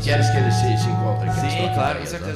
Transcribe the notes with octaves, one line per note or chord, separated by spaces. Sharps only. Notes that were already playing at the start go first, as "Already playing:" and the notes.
Already playing: A2 F#3
F#5
F#3 G#5
F#3
F#3 F#5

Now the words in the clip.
Queres que ele se, se encontre? Que Sim, claro, com ideias, certeza.